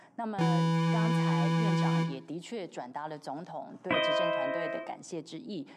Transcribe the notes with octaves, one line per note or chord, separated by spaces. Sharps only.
E3 E4
E4 C5 D#5